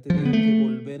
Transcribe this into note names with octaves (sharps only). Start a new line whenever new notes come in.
F3
D3
B3
A3